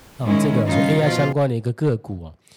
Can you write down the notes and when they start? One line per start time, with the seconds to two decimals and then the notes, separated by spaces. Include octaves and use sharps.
0.23 A#2 D#3 G#3 C#4 E4
0.68 G2 C#3 D#4 F4
1.00 B2 F3 F4